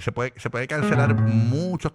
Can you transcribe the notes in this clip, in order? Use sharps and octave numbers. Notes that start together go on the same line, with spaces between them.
G#3
B2
A2
A2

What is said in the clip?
se puede se puede cancelar muchos